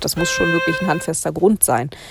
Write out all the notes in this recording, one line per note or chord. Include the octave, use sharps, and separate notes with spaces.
C5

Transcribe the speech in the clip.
Das muss schon wirklich ein handfester Grund sein,